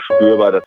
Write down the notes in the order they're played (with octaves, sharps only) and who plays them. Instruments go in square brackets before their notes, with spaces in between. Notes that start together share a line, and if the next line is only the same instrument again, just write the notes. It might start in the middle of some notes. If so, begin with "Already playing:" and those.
[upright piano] C#5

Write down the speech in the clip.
spürbar, dass